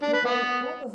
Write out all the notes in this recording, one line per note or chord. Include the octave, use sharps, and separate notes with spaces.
D4
B4
B3